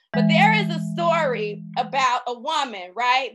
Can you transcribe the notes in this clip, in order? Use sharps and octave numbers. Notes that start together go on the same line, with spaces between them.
E3 G#3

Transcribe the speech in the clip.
But there is a story about a woman, right?